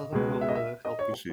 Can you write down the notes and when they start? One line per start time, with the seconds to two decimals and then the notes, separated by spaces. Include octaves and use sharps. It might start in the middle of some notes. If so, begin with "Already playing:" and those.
Already playing: D#5
0.12 C#2 B2 G#3 B3
0.41 E5
0.49 D#5
0.55 E5
0.85 D#5
0.99 C#5